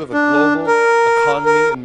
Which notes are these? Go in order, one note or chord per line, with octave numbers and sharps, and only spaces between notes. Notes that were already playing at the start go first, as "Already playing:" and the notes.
D4
A#4
A#4